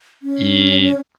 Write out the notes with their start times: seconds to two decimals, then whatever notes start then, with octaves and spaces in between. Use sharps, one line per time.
0.22 C#4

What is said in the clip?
e